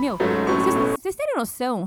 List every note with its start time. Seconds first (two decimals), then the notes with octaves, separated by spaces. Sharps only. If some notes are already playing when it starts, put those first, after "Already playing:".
Already playing: B5
0.20 G#2 F#3 A3 C#4
0.47 A2 F#3 A3 C#4 C#6
0.76 B2 A3 C#4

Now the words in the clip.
Meu, vocês terem noção?